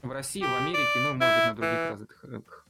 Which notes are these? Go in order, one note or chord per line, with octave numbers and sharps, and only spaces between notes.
G4
D5
E4
E3